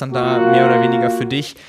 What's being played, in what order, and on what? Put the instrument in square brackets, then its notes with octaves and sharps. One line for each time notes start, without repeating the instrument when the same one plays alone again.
[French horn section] A#3 F4 F#4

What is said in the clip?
dann da mehr oder weniger für dich.